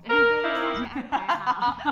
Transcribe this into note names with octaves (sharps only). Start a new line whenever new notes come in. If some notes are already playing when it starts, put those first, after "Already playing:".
A#4
A#3 D#4 E4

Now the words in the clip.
对，要先安排好。